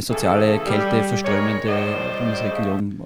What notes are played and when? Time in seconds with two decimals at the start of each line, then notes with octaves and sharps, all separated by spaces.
0.10 A2 C#3 E3 A4
0.67 G3
1.25 G#3 A#4 C#5
1.67 A2 G3 C5 D5 D#5
2.51 C#3 A3